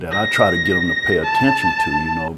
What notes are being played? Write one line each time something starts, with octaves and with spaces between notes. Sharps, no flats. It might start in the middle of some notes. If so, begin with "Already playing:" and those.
A#6
A5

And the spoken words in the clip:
that I try to get them to pay attention to, you know.